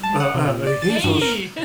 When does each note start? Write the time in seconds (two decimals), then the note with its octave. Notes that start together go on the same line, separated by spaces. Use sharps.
0.03 A5
0.20 F#5
0.34 C3
0.48 A#2
0.67 D5
0.82 A6
1.04 G2
1.21 A#4